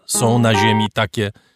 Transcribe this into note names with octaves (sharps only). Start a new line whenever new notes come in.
G#3
G4 A#5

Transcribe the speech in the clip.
Są na Ziemi takie